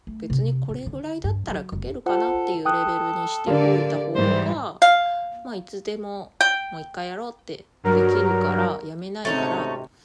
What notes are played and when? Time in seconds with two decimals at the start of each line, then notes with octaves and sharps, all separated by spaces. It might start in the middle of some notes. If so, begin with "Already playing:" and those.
0.07 A3
0.30 C3
0.69 A#2
0.86 D3
1.24 G2
1.48 F#3
1.72 F1
2.06 F4 A4 C5 F#5
2.65 A4 G5 D#6 F#6
3.47 D3 G4 A#4 D5 F5
4.15 G#2 E3 G3 C5
4.82 F5
6.41 G5
7.83 G2 F#3 A#4
9.25 G#1 C3 A3 C#4 D#4